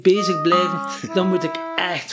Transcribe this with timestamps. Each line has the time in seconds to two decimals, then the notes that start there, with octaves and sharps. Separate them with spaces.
0.16 D#5
0.52 C#4 D#6
1.06 E4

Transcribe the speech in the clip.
bezig blijven, dan moet ik echt